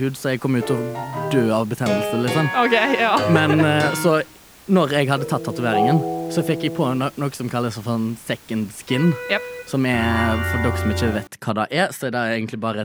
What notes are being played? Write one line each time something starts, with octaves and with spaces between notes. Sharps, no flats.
D4 F4 A4
F5 A5 A#5
D#3 G4 B5
G#3
F#3
G#2
D#3
E3 A#4
G#4 F#5 G5
B4
F2 G3 D4 F#4 F5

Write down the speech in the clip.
hud, så jeg kommer jo til å dø av betennelse, liksom. OK, ja. Men eh, så når jeg hadde tatt tatoveringen, så fikk jeg på no noe som kalles for en second skin. Yep. Som er, for dere som ikke vet hva det er, så er det egentlig bare